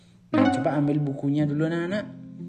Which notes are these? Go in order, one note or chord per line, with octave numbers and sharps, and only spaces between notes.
C4 C#4 D#4 F#5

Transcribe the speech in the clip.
Nah, coba ambil bukunya dulu anak-anak.